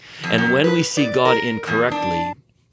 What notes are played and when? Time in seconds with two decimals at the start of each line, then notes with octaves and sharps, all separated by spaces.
0.24 F2
0.38 F#2
0.64 B4
0.97 D5
1.25 A#4
1.67 E2
1.91 D4